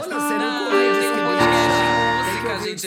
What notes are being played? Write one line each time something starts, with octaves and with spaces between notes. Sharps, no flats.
D4
D4 G4
D#2 A#2 A#5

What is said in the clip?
gosto. Olha, você nunca ouviu eu tenho um podcast Bicha? de música, gente.